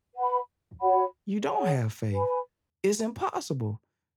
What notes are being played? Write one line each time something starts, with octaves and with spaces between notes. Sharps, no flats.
B4 F#5 B5
F#4 C#5 F#5 B5
G#4 C#5 F#5
B4 G#5 B5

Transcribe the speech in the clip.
You don't have faith. It's impossible.